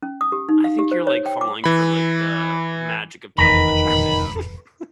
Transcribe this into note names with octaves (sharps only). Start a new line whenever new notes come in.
C#4
D#6
G4
D#4
F5
G4
C5
C#5
G5
D6
E3 B5
F1 E2 D#3 B4 A#5 B5